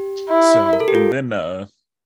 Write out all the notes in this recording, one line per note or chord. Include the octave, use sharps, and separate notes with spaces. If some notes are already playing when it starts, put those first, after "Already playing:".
Already playing: G4
E4
A#4
A4
G4
F4